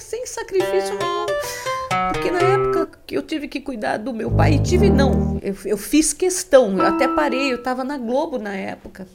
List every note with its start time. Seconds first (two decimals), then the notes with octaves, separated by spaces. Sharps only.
0.60 G3
1.01 F4
1.28 D5
1.43 B4
1.66 C5
1.91 F#3
2.14 D#3
2.40 C3
4.29 G#1
4.71 D#2 G3
6.78 E4 A#5 E6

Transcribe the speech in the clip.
sem sacrifício nenhum. Porque na época que eu tive que cuidar do meu pai, e tive não, eu, eu fiz questão, eu até parei, eu estava na Globo na época.